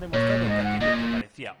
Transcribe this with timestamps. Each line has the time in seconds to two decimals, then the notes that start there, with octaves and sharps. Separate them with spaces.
0.13 A#2 C#5
0.47 G#2 D#5
0.64 F#5
0.80 A#2 D#5